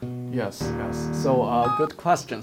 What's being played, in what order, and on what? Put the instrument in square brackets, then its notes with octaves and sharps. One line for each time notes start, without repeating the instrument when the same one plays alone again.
[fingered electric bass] B2
[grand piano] D#1 [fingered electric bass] D#2 A#2
[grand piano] G#5 D#6